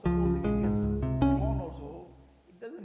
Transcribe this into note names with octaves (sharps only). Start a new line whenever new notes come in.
C#2 F3
C#3
A#1 G#3
G#2
C#2
C3
C2 C#4